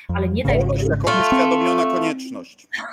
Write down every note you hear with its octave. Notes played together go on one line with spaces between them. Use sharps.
F2
G#1 G#2 C#3
A3 F4
C4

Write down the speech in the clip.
Ale nie daj Wolność jako uświadomiona konieczność.